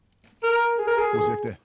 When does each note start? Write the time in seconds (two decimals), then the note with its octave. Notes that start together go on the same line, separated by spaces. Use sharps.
0.43 A#4
0.79 G#4
0.87 A#4
0.97 G#4
1.14 G#4